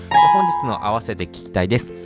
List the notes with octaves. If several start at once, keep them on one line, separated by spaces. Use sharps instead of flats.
G#5 A#5 B5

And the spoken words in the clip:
で本日の合わせて聞きたいです。